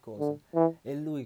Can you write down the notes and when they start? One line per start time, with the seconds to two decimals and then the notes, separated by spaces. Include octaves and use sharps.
0.19 D3
0.55 E3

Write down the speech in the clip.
cosa è Lui